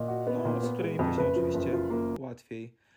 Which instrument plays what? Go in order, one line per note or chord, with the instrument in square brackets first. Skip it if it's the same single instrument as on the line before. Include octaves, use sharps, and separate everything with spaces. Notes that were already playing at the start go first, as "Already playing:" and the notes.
Already playing: [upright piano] A#2 [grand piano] D#5
[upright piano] F#4
B3
A#2
B3
G#3
F2
[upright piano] F#1 [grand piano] B4
[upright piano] F3
F#1
F4
A#3